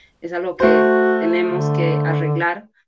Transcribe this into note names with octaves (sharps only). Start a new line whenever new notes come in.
A3 F#4 C5
D3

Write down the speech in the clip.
es algo que tenemos que arreglar,